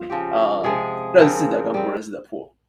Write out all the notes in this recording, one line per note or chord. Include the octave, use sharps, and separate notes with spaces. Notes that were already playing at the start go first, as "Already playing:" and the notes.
Already playing: F4
C#3 F3 C4 G4
C3 F3 G#3 G#4
C#3 F3 C4 A#4
G3 C4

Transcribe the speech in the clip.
呃认识的跟不认识的破。